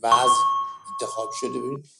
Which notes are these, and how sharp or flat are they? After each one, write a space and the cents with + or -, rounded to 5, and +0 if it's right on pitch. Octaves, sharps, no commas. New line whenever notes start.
C#6 -20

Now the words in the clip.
وزن انتخاب شده. ببین